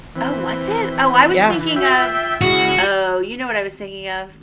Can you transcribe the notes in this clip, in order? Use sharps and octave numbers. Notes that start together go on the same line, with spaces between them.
E3 C4
F#4 E5 G5
F4
C#3 G#3 E4 F#4